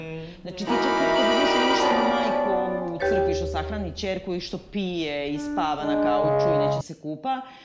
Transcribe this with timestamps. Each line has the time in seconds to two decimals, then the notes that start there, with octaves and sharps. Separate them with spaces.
0.67 E3 A#3 D#4 F#4 A#4 B4 B5 D6
0.99 E5
1.34 G4 D5
1.79 F3 B3 C#4 D5
3.00 D#2 G4 B4 C#5 A6
5.30 D4
5.81 G#3 D4
6.21 C#3